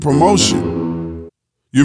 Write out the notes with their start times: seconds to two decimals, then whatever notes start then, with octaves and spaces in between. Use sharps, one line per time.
0.10 F2
0.25 F2
0.38 G#2
0.50 F2
0.61 E2
0.73 E2